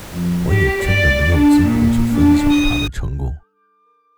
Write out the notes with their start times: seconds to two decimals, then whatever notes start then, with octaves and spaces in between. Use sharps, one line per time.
0.12 F2
0.48 G4
0.83 D5
1.36 D4
1.66 A#2
2.12 D4
2.50 D#6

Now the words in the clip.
我也真的没有资格去分享他的成功，